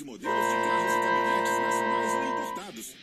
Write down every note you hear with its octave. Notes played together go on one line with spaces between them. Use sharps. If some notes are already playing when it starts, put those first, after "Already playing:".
A#2 A3 C5 A#5 B5